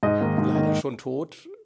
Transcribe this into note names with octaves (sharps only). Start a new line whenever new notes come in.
G#2 D#5
D#3 A#3
G#2
D#3 A#3